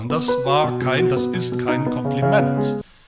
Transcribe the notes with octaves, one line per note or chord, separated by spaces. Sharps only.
B3
B4
F#4
B2
B2
F#4
B3
B2
B2
D#4
B3
C#3
C#3
B3
G#3